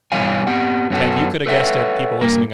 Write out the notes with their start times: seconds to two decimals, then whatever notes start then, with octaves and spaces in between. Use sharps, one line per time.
0.12 B2 E3 G3 C#5 F5 G#5
0.47 B3 C4 G4 F#5
0.90 F#2 B3 C#4 F#4 A4 F#5
1.46 A4 B4 C#5 E5 F#5
2.21 G2 A#3 A#4